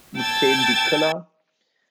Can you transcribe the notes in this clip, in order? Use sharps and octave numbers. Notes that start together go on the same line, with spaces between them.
G5 A5 E6 G#6 A6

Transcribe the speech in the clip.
mit Themen wie Thriller